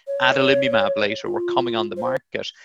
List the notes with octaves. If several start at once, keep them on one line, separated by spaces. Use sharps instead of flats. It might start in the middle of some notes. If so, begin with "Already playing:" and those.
C#5
F4
C5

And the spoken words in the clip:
adalimumab later were coming on the market.